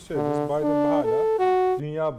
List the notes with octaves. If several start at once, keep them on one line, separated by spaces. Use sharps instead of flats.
D3
D4
A4
F#4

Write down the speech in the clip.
söylediniz. Biden hala Dünya